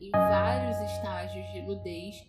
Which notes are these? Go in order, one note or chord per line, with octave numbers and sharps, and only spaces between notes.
F#2 D#5 G#5